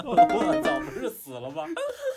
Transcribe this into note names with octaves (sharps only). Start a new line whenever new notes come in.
D#4 F5
F5
D#4 E5
D#5
D#4 D5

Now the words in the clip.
我操，不是死了吗？